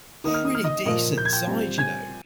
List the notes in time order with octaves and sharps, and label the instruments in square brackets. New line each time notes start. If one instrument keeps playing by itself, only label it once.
[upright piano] D#3 A#3 D#4 [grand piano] D#6
[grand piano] F6
D#6
F6
D#5 D#6
[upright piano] A#2 F3 A#3 F4 [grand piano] D#5 D#6
[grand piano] G6
G#6
G5 G6
[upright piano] G3 C4 F4
[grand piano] G#5 G#6